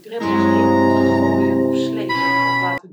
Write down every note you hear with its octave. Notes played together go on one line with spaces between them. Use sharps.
G2 C3 F#3 G#3 E4 A#5 C6
B2 C#4 B5